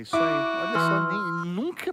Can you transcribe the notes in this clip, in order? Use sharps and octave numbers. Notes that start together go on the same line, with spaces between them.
E4 F#4 D6
E3 C6 E6 F6